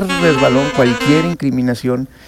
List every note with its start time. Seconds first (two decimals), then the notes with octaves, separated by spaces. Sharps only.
0.09 C#4
0.20 C4 G#4
0.33 C4 A4
0.46 A#4
0.55 B3 C5
0.73 B3 F5
0.85 A#3 B4
0.92 B3
0.99 C4 A#4
1.13 A4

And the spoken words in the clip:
resbalón cualquier incriminación